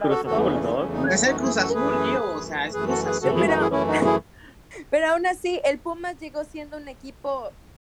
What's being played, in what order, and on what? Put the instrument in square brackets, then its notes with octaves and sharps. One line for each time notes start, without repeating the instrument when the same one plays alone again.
[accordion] F#4 A4
E2 C#3 E3 A3 F#4 A4
B3
C#4
B3
D#4
E2 C#3 E3 A3 C#4
B3 D#4
F#2 E3 A3 D#4 F#4
E4 G#4
F#4 A4
F#2 E3 A3 G#4 B4
F#2 E3 A3
F#2 E3 A3 G#4 B4
F#4 A4
G#4 B4
F#2 E3 A3 F#4 A4
E4 G#4
D#4 F#4
E4 G#4
F#2 E3 A3 C#4 E4
D#4 F#4
E4 G#4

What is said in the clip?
Cruz Azul, ¿no? es el Cruz Azul, Gio, o sea, es Cruz Azul. Pero, Pero aún así, el Pumas llegó siendo un equipo